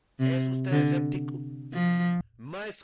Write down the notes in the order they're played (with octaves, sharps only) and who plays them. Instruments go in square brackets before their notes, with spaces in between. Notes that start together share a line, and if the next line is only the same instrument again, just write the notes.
[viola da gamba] C3
D3
F3